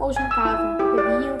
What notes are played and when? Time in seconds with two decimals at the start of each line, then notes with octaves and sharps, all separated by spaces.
0.16 G#5
0.31 E6
0.45 E4
0.79 G4
0.98 D5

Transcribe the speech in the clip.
ou jantavam, bebiam,